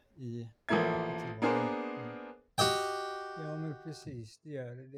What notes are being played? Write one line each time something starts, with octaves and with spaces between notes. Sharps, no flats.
A1 F3 A3 A#3 E5 G#6
A#3 B3 D4 G#4 A#4 C5
F#4 G4 D#5 G5